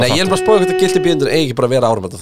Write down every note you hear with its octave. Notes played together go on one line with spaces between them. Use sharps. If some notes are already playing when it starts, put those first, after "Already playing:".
F#4